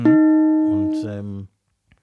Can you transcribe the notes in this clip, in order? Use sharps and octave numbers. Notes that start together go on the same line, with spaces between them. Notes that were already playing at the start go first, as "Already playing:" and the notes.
D#4